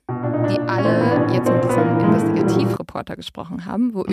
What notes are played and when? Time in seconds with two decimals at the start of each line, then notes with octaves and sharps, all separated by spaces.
0.09 B2
0.23 A#2 D4
0.33 D#4
0.39 A#2
0.44 D4
0.54 A#2
0.69 A#2
0.78 C#4
0.85 E3 C4
1.01 A2 B3
1.11 D4
1.15 B2 C#4
1.31 B2
1.46 A#2 C4
1.62 A#2
1.69 B3
1.77 E3 A#3
1.93 E3
2.03 G#3
2.08 A2 A3
2.23 E3
2.39 A#2 G3
2.47 F#3
2.54 A#2 G3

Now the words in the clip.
die alle jetzt mit diesem Investigativreporter gesprochen haben, wo Mhm.